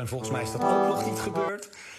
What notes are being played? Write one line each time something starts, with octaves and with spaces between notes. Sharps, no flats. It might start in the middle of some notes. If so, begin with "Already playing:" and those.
A2
E3 G3 B3
A2
E3